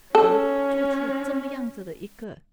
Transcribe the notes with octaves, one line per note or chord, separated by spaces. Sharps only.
C#4 A4